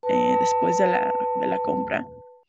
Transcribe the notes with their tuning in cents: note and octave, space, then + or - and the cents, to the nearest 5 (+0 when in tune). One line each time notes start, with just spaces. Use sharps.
B4 +5 A5 +15